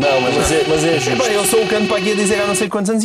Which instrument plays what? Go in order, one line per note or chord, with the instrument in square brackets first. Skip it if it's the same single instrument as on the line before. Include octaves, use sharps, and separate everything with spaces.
[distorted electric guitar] F#4 G4